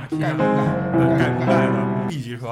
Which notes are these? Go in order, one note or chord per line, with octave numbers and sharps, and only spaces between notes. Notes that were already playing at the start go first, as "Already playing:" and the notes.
D#3
G#3 C4
F#1
E2 C3 E3
B2
G3 C4 E4